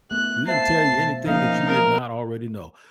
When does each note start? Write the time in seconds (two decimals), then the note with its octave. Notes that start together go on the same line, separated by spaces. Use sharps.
0.11 A3 B3 F#6
0.48 C5 E5 F5 A5 C7
0.93 B2
1.27 F3 A#3 C#4 D#4 F5
1.67 A#4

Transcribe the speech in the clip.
He didn't tell you anything that you did not already know.